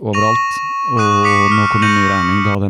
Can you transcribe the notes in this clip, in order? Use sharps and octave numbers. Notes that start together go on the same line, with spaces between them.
C#6 A#6 D#7 F7
C#6 D#6 F#6 D#7
C#6 D6 B6 C#7 D#7
F6
G6 A#6 C#7 D#7 F7 F#7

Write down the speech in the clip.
overalt. Og nå kom en ny regning. Da hadde